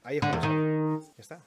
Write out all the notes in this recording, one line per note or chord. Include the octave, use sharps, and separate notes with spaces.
D3
E2
D#3